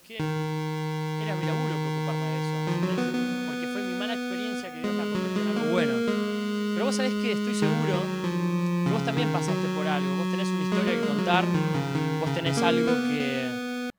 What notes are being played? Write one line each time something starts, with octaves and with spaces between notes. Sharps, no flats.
D#3
D#3
F3
F#3
B3
B3
G#3
F#3
G#3
A#3
A#3
G#3
D#3
F#3
F3
C#3
D#3
F#3
G#3
A#3
G#3
F#3
F3
D#3
C#3
D#3
C#3
C#3
A#3
B3
B3